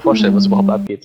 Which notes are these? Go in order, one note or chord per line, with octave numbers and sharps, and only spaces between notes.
E4
A3
G#3
G3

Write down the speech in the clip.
vorstellen, was überhaupt abgeht.